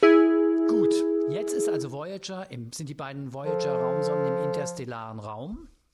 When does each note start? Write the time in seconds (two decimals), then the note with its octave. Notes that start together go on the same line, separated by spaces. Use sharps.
0.03 E4 G#4
3.45 F3 A4